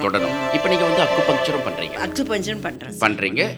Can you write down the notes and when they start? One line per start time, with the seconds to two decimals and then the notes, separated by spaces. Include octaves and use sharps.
0.16 C5 D5 E5 A5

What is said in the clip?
தொடணும். இப்போ நீங்கள் வந்து அக்கு பங்க்சரும் பண்ணுறீங்க அக்குபஞ்சன் பண்ணுறேன் பண்ணுறீங்க